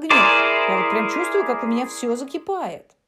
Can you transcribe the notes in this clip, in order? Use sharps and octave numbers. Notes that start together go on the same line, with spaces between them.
E4 G#4 A#4 C5 D5